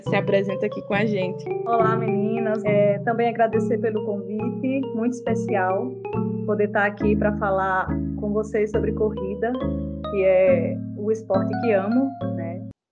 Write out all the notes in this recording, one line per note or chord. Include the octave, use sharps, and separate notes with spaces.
C3 D#3 F#3 B4
B4
C5
C#5
C3 D#3 F#3 D5
A4
F#4
G4
G4
C3 D#3 F#3 F#4
G4
G4
C3 D#3 F#3
A#2 F#3 A3 G#4
A#4
A#2 F#3 A3 G#4
A#4
A#2 F#3 A3 A#4
F#4
G4
G#4
A#2 F#3 A3 A4
D#2 D#3 G#3 C#4 E4
D#2 D#3 G#3 C#4 E4
D#2 D#3 G#3 C#4 E4 A#4
B4
C5
D#2 D#3 G#3 C#4 E4 C#5
D#5
A2 F#3 A3 C4
A2 F#3 A3 C4 E5
F#5
F5
F5
A2 F#3 A3 C4 C#5